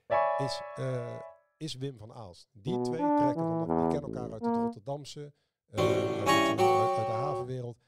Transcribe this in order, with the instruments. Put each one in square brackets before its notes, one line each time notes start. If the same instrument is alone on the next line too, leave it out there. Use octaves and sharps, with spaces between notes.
[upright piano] C#5 D5 E5 G#5 B5 C#6
[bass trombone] B2
D4
E3
E2
A1
A#3
[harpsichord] A1 B2 D4
G2 C#4 E4 G#5 A#5 C#6
F#3 F#4 G4